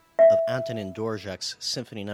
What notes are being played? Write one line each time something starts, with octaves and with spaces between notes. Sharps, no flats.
E5